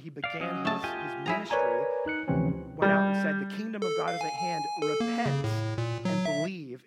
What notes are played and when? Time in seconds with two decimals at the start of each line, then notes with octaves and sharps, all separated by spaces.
0.24 D5 F5
0.40 F#3 C#4 D#5
0.65 A3 A5
0.84 F4 G4 G#5
1.26 E4 G#4 A#5
1.50 A#4 B4 C#5 D5 G#5 A#5
2.06 D#4 F#6 C#7
2.28 D2 C3 E3 F3 C4 C#4
2.82 G3
3.82 A4
4.08 F5
4.21 G#5
4.39 G#5
4.82 A4
5.00 A#3
5.26 C#3
5.44 A2
5.78 A#2
6.05 F#3
6.25 E5